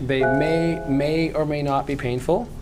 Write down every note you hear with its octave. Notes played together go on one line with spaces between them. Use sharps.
G#4 C5 E5 F5 G#5 F#6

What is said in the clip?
They may may or may not be painful,